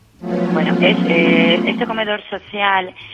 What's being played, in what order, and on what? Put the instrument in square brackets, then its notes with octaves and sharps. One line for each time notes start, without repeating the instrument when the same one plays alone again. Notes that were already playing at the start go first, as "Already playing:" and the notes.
[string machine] F3 F#3 A3 B3 C#4 F4